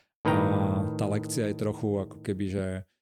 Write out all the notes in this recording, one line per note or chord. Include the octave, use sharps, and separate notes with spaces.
A2 D#3 B4 G5 A#5